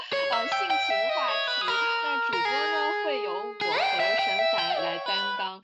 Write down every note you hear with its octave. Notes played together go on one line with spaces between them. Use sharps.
C#5
E5
G5
G5
E5
D#5
C#5
B4
G#4
A#4
A#4
G#4
G#4
G5
E5
G5
E5
G5
C#5
B4